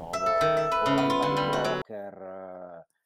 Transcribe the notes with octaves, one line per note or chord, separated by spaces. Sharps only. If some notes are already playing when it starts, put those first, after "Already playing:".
E5
A4
D#3
E5
B4
C#3
B3
F4
D3
G3
F#4
F#3